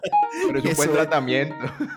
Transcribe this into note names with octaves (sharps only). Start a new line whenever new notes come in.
G#5
A#4 A#5
D#4
A#4
D#4
A#4
D#4
A#4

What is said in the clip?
Pero es un buen tratamiento.